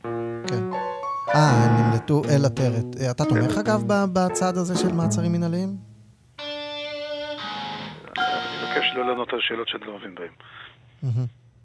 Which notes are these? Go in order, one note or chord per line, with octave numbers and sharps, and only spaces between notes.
A#2
F#3
B4 C#5 A5 C6
C#6
D5 F5 B5 F#6 A6 D7
A1 D2 D#3 F4
A#2
B2
D#4
A#2
F3 A4
F3 G#3 A3 D4 E4 F#4
A2 G#3
D4
D#2 G#2
F3 A#3 F#5 F6